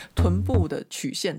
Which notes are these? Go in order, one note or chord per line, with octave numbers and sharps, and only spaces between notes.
F2
F#2
F#2